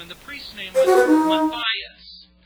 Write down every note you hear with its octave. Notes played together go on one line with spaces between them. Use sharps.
C5
F#4
B4
D#4